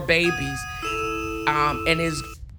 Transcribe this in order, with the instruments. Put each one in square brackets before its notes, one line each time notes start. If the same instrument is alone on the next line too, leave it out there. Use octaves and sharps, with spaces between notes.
[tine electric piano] F#5 G#6 [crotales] D#6 D#7
[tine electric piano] E4 A4 [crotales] E6 E7 F7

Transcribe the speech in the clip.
babies. Um, and his